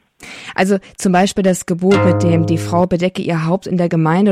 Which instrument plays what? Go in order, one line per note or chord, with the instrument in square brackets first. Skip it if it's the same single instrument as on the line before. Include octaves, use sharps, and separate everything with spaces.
[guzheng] G#2 F5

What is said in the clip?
also zum Beispiel das Gebot mit dem, die Frau bedecke ihr Haupt in der Gemeinde